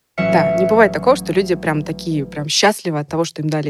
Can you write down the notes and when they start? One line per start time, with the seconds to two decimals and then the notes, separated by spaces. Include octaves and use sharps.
0.18 A1 F#3 C#4 E5 C#7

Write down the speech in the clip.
да, не бывает такого, что люди прям такие, прям счастливы от того, что им дали